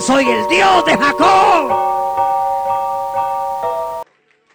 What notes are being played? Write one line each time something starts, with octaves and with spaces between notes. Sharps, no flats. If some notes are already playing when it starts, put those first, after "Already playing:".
Already playing: F#4 A#4 D5 A#5 C#6
F#4 A#4 D5 A#5 C#6
F#4 A#4 D5 A#5 C#6
F#4 A#4 D5 A#5 C#6
C#5 G5 A#5 D6
C#5 G5 A#5 D6
C#5 G5 A#5 D6
C#5 G5 A#5 D6
B4 E5 A#5 D6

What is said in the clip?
soy el Dios de Jacob.